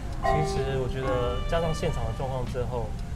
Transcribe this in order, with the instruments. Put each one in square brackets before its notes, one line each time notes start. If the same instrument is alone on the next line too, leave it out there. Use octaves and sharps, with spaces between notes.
[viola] G3 [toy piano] E5 G5 C6
[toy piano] D4 G4 [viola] D5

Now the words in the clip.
其实我觉得加上现场的状况之后，